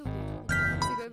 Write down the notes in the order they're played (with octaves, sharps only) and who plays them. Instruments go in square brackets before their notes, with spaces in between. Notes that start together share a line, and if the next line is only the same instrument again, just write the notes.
[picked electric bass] G#1
[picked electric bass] F#1 E2 [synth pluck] F6 G6 B6
[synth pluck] B5